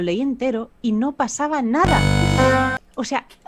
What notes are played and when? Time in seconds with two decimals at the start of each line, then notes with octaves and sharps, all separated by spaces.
1.84 G1 F#5
2.38 C4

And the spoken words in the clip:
leí entero y no pasaba nada. O sea,